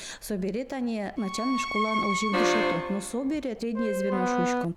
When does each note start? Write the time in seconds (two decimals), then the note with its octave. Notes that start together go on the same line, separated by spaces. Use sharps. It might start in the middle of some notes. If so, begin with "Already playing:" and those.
1.22 C#6
2.32 C3 F3 D4
3.76 C5
4.11 B3